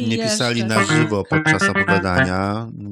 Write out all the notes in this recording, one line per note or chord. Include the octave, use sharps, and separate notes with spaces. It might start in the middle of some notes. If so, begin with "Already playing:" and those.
G3
D#3
D#3
D#3
G3
G3
F3
C3